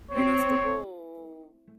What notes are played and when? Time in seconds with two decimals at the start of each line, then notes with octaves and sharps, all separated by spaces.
0.11 C4 C#5